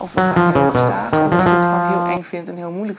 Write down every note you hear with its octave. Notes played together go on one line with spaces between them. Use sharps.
F#3
F3
C#3
B2
D#3
F3
F#3
F3